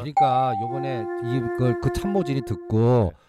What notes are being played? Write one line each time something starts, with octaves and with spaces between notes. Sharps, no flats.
G5
F4